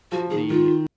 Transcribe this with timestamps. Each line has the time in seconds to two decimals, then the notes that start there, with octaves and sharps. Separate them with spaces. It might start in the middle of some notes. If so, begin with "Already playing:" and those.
0.12 F3 F#4
0.30 D#3 G#4
0.50 D#3 F4